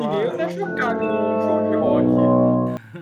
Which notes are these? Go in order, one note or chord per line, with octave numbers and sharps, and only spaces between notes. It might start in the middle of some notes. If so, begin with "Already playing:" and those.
F3
F#1 A3 F#6
G#2 E5 E7
D#5
B1 C#5
D#5 C6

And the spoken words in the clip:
Ninguém lá. tá chocado num show de rock.